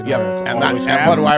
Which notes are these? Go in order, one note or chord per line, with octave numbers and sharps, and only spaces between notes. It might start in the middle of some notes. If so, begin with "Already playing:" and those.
Already playing: F#4
F#3
C4
G#2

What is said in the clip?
in Yep. America. And, that, and what do I